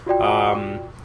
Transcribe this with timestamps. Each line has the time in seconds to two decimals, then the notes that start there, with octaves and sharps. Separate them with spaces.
0.06 F4 F#4 D5 G5